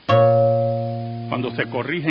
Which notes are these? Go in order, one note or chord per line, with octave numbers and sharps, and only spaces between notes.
A#2 C#5